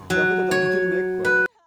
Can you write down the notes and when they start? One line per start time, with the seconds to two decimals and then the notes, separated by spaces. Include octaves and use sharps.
0.10 F#3
0.51 C#5
1.25 B4